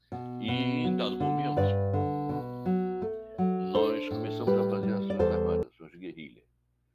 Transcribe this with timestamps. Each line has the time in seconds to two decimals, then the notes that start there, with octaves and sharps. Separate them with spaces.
0.12 B2
0.48 B2
0.84 F#3
1.20 D3
1.56 G2 B4 D5
1.93 D3
2.29 B2
2.66 F#3
3.02 A3
3.38 F#3
3.74 D4 A4 C5
4.11 A2
4.47 G3 G4 B4
4.83 G3
5.10 D5
5.19 E2 A4 C5